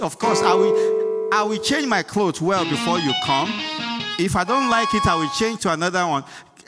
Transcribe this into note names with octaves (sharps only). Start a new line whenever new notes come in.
G3 A3 F4
E3
A#3
G#5
F#5
E4
G#3
D#4
A#3
G#4
G#5 C#6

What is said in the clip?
Of course, I will, I will change my clothes well before you come. If I don't like it, I will change to another one